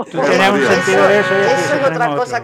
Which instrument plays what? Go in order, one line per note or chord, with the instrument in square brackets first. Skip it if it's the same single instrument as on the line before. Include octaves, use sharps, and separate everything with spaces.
[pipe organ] B2 D3 C4 [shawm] F#4
[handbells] B4 F#5 [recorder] C#5
[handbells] G#5